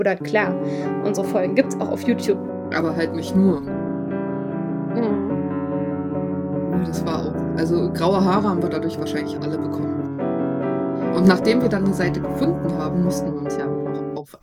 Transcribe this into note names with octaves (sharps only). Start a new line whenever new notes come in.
D3
F#3 C#4 G4
D3
F#3 C#4 G4
D3
F#3 C#4 G4
D3
F#3 C#4 G4
G2
F#3 B3
G2
F#3 B3
G2
F#3 B3
G2
F#3 B3
C#3
E3 G3
C#3
E3 G3
C#3
E3 G3
C#3
E3 G3
F#2
D3 F#3
F#2
D3 F#3
F#2
D3 F#3
F#2
D3 F#3
E2
C#3 E3 G3
E2
C#3 E3 G3
E2
C#3 E3 G3
E2
C#3 E3 G3
G2
D3 A3 E4
G2
D3 A3 E4
G2
D3 A3 E4
G2
D3 A3 E4
C#3
F#3 B3 E4 G4
C#3
F#3 B3 E4 G4
C#3
F#3 B3 E4 G4
C#3
F#3 B3 E4 G4
D2
D3 F#3 C#4
D2
D3 F#3 C#4
D2
D3 F#3 C#4
D2
D3 F#3 C#4
D3
A3 C#4 G4
D3
A3 C#4 G4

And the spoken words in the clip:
Oder klar, unsere Folgen gibt es auch auf YouTube. Aber halt nicht nur. Mhm. Ja, das war auch, also graue Haare haben wir dadurch wahrscheinlich alle bekommen. Und nachdem wir dann eine Seite gefunden haben, mussten wir uns ja auch noch auf